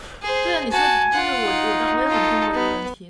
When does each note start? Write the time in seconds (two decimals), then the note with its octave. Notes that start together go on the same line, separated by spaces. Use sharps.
0.22 G#4 C5
0.72 F#4 G#5 A5
1.12 F4 F#5
1.43 D#4
2.08 F4 A4
2.53 B3